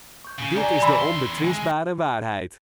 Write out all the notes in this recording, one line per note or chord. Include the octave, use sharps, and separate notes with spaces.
C#6 G6
C#3
F#3 G4 D5 G#5 A#5
C3 E3 B5 E6
E2 C6
G#3 G#5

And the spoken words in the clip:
Dit is de onbetwistbare waarheid.